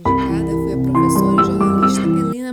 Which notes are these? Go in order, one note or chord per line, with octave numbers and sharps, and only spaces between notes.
C2 B5
E3
E3
C3
E3 C6
G3 C6
G3 E6
G3 D6
C4 E6
E3